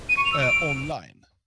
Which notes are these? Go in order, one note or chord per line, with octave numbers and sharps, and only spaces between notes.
D#7
C#6
F7
E6
D7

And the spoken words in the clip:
eh, online.